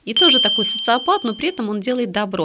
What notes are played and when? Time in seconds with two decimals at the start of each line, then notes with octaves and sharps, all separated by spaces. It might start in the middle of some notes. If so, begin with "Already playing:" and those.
0.17 G7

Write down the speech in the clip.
И тоже такой социопат, но при этом он делает добро.